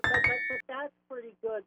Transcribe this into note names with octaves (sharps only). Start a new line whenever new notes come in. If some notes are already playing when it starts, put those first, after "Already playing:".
A6
A#6
C#7